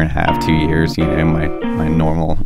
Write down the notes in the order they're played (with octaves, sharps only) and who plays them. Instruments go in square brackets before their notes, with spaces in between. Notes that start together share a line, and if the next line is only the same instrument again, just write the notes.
[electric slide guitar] C#3 A#3 D4 F4 A#5
E4 F#4 C5 D5
A#3 C4 A#4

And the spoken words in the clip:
and a half, two years. You know, my my normal